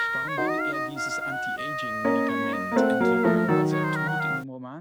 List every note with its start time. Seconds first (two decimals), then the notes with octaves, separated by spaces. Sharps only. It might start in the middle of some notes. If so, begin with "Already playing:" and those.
Already playing: A#4
0.28 C#5
0.37 D#4 F#4 C5
0.49 D#5
0.61 F5
0.73 D#5
0.97 F5
1.09 F5
1.21 F5
1.33 F#5
1.58 D#5
2.04 A#3 C#4
2.28 C#5
2.53 D#5
2.71 A#3
2.76 A3 C4 F#5
3.00 F#3 A#3 F5
3.13 A#3
3.24 F3 A3 A#4
3.36 A#4
3.48 D#3 F#3 A4
3.72 C#5
3.84 C5
3.96 A#4
4.08 F#5
4.20 F5